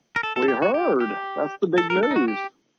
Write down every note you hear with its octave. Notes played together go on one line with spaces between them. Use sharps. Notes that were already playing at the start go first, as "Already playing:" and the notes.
A#4
A4
A4
G4
F#4
G4
G4
A4
A#4
A4
D#4
F#4
G4